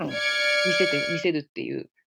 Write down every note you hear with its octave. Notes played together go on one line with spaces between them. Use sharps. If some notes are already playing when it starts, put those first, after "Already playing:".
D5 F6 G#6 C#7 D7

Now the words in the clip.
見せて見せるっていう